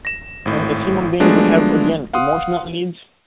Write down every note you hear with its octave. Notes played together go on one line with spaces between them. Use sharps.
A#6 E7
G#1 A2
F3 F#3 G#3 A3 B3 D4
F5 F#5 C6 D#6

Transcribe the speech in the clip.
And as human beings, we have again emotional needs,